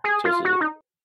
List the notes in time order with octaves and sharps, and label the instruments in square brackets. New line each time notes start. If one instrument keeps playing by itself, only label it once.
[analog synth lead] G#4
F4
F#4
D#4